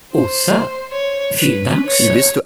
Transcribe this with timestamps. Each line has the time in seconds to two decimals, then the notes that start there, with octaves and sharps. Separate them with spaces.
0.13 C5
0.91 C#5
1.37 B4
1.86 C#5